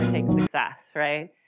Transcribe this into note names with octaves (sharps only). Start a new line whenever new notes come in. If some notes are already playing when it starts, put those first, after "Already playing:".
Already playing: A#2 F#3 B3
D#3 F#3